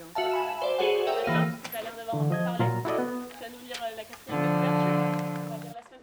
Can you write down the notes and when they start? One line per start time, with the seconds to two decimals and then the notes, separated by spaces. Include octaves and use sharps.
0.15 F#4 E5 F5 A5
0.31 G#5 B5 E7
0.62 C5 D5
0.79 F#4 G#4 A4 C5 C#5 F#5
1.07 A#4 E5 G5
1.24 E3 A#3 F5 D#7
2.13 D3 E3
2.30 F3 D#5 G#6
2.59 A#2 F#3 F4 A#5
2.85 E4 F#4 A4 D5 D#5
2.98 B3
4.30 D3 F3